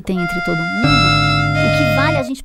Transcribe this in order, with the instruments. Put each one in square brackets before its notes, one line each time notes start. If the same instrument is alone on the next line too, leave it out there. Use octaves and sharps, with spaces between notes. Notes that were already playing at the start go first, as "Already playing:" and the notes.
[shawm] F5
[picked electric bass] G#1 D3 [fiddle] E6
[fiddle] D#5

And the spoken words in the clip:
tem entre todo mundo, o que vale a gente